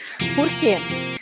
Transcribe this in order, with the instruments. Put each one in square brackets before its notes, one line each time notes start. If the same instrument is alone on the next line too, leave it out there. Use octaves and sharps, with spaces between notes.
[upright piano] E2 C3 F3 [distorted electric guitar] A#3
[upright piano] C3 F3 C4